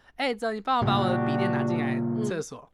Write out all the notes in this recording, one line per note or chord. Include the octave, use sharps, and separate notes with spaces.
A#2 C#3 G3 D4 F#4 G4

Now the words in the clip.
：“哎、泽，你帮我把我的笔电拿进来厕所。